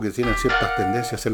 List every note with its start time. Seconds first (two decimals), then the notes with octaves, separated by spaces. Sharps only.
0.23 G4
0.49 A#4 D5 F5 F#5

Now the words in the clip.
que tienen ciertas tendencias a ser